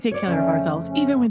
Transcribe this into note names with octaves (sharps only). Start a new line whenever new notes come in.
C#5 D5
F2 C#3 A3 C#4 G5
C#4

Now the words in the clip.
take care of ourselves, even when